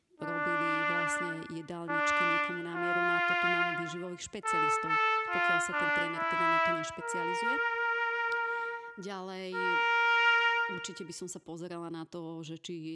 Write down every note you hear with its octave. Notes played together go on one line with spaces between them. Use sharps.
D4
D4
F4
A4
A4
F4
D4
E4
A#4
A#4